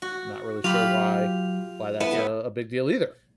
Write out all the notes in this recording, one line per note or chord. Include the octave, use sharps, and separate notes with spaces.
F#4
F#3 F4 G4 B5 F7
B3 E4 A5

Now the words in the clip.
not really sure why why that's Yeah. a, a big deal either.